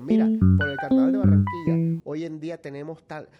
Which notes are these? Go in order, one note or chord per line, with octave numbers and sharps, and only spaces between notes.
A3
F#2
F#6
G5
C4
G2
B5
E3